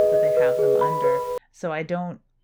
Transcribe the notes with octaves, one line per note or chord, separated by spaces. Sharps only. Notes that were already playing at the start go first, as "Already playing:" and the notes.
Already playing: G#4 B4 D#5
D#5
B4
G#4
B5
B4